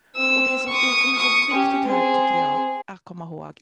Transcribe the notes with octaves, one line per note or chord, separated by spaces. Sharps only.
C4 E6
C#6 D#6
C#6 D#6
C#4 G4
C4 G#4